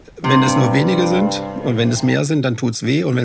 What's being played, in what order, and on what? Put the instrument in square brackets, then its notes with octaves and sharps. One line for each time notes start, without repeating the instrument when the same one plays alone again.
[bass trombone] G2 [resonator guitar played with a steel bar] C3